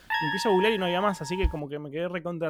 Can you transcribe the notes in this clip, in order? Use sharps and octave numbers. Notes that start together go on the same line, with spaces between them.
A5 A#5 G#6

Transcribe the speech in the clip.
Y empiezo a googlear y no había más, así que como que me quedé recontra